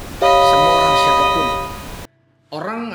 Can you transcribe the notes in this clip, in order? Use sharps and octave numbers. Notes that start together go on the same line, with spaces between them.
G4 C#5 D#5 F5 B5